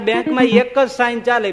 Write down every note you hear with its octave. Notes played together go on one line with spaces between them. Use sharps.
F4
D#4
C4
G#3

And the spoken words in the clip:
બેંકમાં એક જ સાઈન ચાલે,